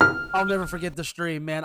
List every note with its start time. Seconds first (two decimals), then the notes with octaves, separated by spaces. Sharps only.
0.01 F6